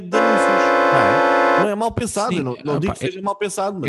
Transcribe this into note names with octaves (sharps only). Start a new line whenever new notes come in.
C#4 D4 F4 A4 B4 C5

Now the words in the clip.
de anúncios, não é? Não é mal pensado, Sim, não, não digo que seja é, mal pensado, mas.